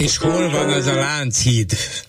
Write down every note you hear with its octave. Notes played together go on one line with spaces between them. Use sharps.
E3 A4 D#5 A5
F#3 D#4 A4 C5
E4